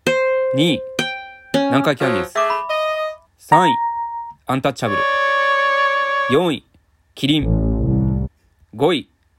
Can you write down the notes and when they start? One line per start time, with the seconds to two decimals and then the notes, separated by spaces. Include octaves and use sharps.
0.07 C5
0.99 G5
1.54 C#4
2.01 F3 F#3
2.36 A3 G#4 E5 D6
2.50 B5
2.69 D#5
3.52 A#5
4.86 C#5 D5
7.43 A1
7.82 C2